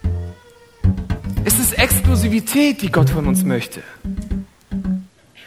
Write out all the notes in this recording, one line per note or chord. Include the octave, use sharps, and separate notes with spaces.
F2
F#2
F2
F2
G2
G#2
A2
E2
F2
F#2
F2
A2
C3
F3
F#3
G3
G#3
G3
G3
F#3